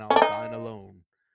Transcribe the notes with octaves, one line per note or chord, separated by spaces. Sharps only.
C#4
D4
D#4